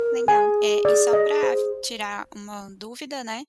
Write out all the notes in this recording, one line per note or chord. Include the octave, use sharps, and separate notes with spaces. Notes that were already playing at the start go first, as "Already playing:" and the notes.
Already playing: A#4
G#4 G#5
D5
D#5
C5